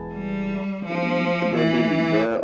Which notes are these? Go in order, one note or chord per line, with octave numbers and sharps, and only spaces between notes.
G3
F3
E3